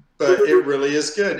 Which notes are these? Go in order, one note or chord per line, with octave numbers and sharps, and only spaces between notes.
F#4
G#4
F#4